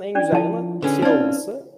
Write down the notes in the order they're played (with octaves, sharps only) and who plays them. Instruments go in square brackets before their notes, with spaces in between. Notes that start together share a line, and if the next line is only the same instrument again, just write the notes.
[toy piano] C#4 D4 D5
[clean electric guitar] F3 [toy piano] E4 A5
[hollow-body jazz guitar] D3 C#4 G#4 [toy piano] B4
[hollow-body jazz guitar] C4 F4 [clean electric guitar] C#4 [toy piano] D#4 D5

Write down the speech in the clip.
en güzel yanı şey olması.